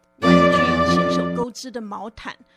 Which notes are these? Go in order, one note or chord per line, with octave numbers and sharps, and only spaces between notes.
F2 D5
E2 D5
F2